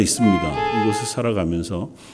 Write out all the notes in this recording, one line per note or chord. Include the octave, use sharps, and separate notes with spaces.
F4 C6
G#4 A4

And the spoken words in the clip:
있습니다. 이곳을 살아가면서